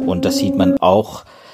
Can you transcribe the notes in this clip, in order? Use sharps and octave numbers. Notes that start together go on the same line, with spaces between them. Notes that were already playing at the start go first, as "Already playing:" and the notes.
Already playing: C4
C#4
C#4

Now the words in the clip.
Und das sieht man auch